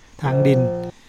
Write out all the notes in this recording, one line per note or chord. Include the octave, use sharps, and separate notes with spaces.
A#1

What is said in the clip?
ทางดิน